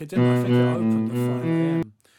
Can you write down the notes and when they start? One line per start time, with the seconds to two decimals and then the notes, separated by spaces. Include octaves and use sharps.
0.15 B2
0.47 B2
0.79 A2
1.11 B2
1.43 E3